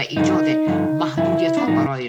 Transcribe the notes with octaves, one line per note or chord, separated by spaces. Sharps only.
G2 D3 F3 D#4
G2 D3 F3
G2 D3 F3 E4
D4
A2 F3 D#4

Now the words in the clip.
ایجاد محدودیت ها برای